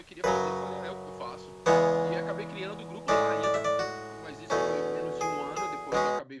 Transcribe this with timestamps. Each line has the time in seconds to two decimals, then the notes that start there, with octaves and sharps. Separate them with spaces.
0.24 F#2 C#3 F#3 B4
1.66 E2 C#3 E3 G#3 B3 C#5
3.08 A2 G#3 C#4 D5
3.43 D5
3.54 E5
3.65 D5
3.79 F#4
4.50 E2 B2 A3 C#4
5.21 G#4
5.57 G#4
5.92 B2 G#3 C#4